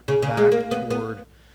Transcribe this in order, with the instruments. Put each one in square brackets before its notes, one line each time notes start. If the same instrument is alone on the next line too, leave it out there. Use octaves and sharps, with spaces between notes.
[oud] C#3
C#3
G#3
A#3
B3
B3